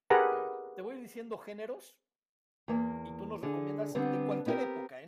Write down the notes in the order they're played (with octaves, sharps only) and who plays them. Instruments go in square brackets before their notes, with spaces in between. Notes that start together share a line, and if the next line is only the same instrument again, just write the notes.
[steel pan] G4 G#4 A#4 B4 F#5 A#5
[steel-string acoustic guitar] E2 A#3
D3 G#4
D3 G3 B3 C4
B3 C4 E4 G4 A#4